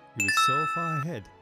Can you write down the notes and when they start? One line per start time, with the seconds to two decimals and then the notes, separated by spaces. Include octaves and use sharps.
0.20 E7
0.28 A6
0.37 E6